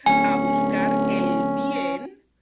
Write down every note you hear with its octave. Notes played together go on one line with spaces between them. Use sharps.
D1 C#4 G#5